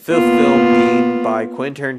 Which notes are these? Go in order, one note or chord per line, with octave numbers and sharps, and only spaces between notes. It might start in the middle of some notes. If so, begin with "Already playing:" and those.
A#3 B3 F4